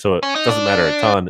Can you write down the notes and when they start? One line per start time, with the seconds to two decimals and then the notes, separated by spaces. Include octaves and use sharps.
0.23 C#4
0.35 D#4
0.49 D4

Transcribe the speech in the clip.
So it doesn't matter a ton.